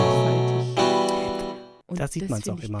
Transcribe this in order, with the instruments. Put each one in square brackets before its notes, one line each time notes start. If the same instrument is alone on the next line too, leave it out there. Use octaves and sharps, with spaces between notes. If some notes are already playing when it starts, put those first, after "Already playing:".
Already playing: [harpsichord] B2 F#3 A3 C#4
E3 G3 B3 F#4